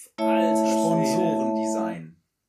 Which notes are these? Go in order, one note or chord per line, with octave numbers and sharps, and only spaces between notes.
A3 E4 C#5 E5 A5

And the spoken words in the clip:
Alter. Sponsorendesign.